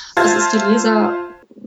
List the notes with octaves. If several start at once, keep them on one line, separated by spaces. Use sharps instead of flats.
F4 C5 E5 A5 G#6 A6